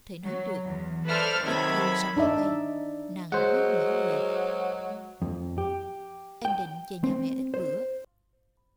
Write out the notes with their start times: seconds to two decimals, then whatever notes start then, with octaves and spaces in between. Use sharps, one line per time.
0.24 F#3
0.64 E2
1.07 A4 B4 C5 D5 E5 F6
1.44 C3 D#3 F#3 A4 B5 G#6
2.17 D4 D#4 D5 E5
3.32 F#3 G#3 C5 F#5
5.22 F2
5.58 G4
6.45 G5
7.04 C4
7.54 C5